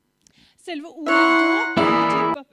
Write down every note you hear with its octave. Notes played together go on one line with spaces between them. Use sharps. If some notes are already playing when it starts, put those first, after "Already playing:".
E4 C#5 E5 F#5 A#5 C6
E3 G#3 A#3 E4 G#4 D5